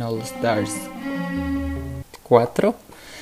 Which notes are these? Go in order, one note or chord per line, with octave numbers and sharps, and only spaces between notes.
F#3 C4
B3
D#4
F#3
A#3 C#4
F3
D#2
D#2
C3